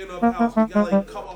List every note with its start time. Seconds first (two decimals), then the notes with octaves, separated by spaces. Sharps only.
0.23 A#3
0.40 A#3
0.57 A3
0.75 G#3
0.92 G3